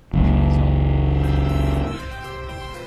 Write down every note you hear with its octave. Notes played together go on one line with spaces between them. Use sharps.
F#1 C#2